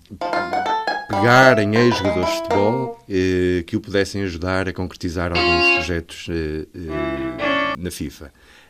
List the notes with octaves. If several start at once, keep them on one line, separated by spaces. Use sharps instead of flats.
F3
F4
F#5
A4
G#5
G3
E5
C5
B4
G#3
E4
A#3
C#4 F4
E3
C#4 D4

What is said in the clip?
pegar em ex-jogadores de futebol eh, que o pudessem ajudar a concretizar alguns projetos eh, eh, na FIFA.